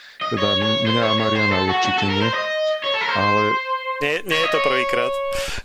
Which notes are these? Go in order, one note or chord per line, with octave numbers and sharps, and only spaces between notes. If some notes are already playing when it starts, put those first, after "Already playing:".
D#5
C#5
C#5
C5
C#5
C#5
C5
A4
F#4
F#4
A4
A#4
C5
D#5
C#5
A4
A#4
C5
C#5
D#5
C#5